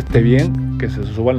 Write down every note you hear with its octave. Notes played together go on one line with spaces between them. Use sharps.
C3 C4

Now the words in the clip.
esté bien que se suban